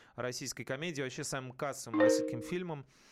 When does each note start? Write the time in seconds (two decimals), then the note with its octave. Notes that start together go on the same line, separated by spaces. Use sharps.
1.94 D#4
2.00 C5
2.07 A#4